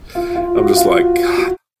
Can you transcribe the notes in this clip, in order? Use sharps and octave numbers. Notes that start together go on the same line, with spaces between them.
F4
F4
F#4
F4
F#4